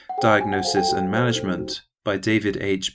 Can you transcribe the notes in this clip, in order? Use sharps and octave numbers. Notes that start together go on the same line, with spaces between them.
F#5
G#4 C5 G5
F#4 G#5
F#5
A4 C5 F5
G5
F#4
A4 C5
D#4
F#4